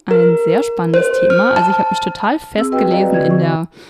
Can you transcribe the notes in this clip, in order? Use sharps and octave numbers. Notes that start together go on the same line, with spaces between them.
A#4
C5
F6
A5
C4 G#4 E6
C4 F#4 B4 D#5 G5
B4 D5 D#5 F5 G5 A#5
D3 F#4 G#6
C#6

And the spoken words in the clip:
Ein sehr spannendes Thema. Also ich habe mich total festgelesen in der,